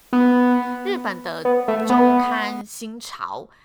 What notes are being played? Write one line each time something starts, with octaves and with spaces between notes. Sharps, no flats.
B3
B3
A3
B3